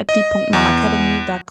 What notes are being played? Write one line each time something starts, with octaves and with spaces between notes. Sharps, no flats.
D#5
E2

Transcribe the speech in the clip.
at die.mamacademy, da